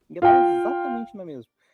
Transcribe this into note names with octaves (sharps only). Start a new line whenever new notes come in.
F4 G5